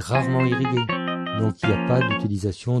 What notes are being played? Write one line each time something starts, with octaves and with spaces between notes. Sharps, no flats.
F3 C4 G#5
C5
G#4
G#4
A#4
F3 C4 C#5
D#5
D#5
F3 A#3 C#4 F5
C5
C#5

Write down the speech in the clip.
rarement irriguée, donc il n'y a pas d'utilisation